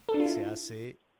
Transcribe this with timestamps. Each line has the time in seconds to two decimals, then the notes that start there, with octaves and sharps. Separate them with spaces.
0.09 A4
0.14 D4
0.20 F4
0.25 E4